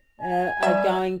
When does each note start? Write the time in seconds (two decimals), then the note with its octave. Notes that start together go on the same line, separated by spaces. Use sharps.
0.21 G#5
0.63 G3 E5